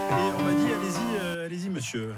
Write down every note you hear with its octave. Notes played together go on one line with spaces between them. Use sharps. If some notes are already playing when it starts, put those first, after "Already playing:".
Already playing: G3 D4
G2
D3 D4
F3
F2